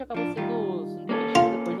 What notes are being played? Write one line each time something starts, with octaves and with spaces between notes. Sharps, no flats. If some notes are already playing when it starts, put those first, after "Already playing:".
F3 D4
D#3 G3 F4
A#3 C#4 A4
F4